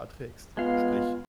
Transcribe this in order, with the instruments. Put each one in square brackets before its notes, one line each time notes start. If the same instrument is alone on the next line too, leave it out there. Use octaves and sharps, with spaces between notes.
[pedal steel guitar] G#3 F5 [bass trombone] B3 [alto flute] F4